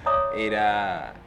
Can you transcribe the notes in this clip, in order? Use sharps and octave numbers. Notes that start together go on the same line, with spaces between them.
C#5 D5 E5 A#5 D6 D#6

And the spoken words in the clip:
era.